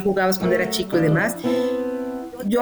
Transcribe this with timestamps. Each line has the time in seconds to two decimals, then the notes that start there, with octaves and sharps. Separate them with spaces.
0.40 F#2 A3 F#4 G#4 A#4 E5
0.92 F3 D4 E4
1.44 B3 C4 E4 E5 A5